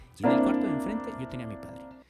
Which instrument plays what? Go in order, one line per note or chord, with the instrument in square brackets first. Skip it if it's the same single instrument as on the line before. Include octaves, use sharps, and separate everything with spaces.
[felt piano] A#3 C4 D4 E4